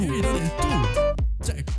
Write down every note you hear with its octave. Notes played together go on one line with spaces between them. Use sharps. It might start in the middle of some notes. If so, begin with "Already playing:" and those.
C3
C4
G3 B3 D4
C3 F4
G#4
D#3 B3 B4
D5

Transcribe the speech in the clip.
Io gli do del tu. Cioè,